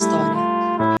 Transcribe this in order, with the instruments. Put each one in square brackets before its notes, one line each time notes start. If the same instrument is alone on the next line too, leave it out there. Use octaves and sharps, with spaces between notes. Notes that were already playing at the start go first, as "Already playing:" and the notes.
Already playing: [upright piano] G3 A3 [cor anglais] E4
[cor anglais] F4
[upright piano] A2 [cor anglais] E4